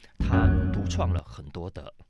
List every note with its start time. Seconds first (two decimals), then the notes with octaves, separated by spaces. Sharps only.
0.20 G2
0.32 F#2
0.43 F2